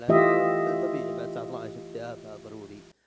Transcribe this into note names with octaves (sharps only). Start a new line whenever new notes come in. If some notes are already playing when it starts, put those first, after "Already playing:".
E3 A3 F4 G4 D#5 E5